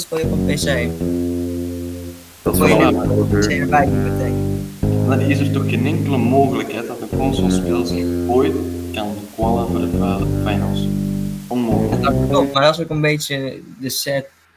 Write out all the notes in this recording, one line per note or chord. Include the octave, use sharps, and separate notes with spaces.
F#1 F#2
E2
F2
F2
F#1 F#2
F2
G#1 G#2
G1 G2
F2
F2
F#2
G1 G2
G#1 G#2
F#1 F#2
G2
F#1 F#2
F2
F2
F#1 F#2
F2
F#1 F#2
G1 G2
A1 A2
B1 B2
C2 C3
C#3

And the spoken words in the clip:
speel je op een PC. Dat is wel weer. PC erbij doen meteen. Maar dan is er toch geen enkele mogelijkheid dat een console-spel zich ooit kan kwallen voor de fi- finals. Ja, Onmogelijk. dat klopt, maar dat is ook een beetje de sad